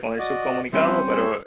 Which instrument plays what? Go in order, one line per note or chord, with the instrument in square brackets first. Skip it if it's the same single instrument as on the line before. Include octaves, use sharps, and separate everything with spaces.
[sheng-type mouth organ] F#4 D5 D#5
[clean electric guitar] G3 C4 C#4 [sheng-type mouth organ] E4 B4 E5 [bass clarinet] C5
[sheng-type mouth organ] G#4 E6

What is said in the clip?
poner su comunicado, pero